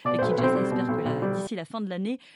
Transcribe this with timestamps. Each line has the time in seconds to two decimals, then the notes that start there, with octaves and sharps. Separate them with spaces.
0.05 B2 D5
0.19 B1 C5
0.31 B4
0.38 B1
0.43 C4 C5
0.55 G3
0.71 B2
0.88 B1
1.05 B1
1.22 G3